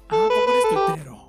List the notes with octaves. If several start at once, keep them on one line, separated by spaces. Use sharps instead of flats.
A4
B4
B4
A4
G4